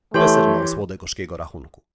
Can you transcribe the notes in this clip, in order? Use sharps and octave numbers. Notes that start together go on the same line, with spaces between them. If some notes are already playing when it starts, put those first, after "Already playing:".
E3 A3 G4 C#5 C6 G6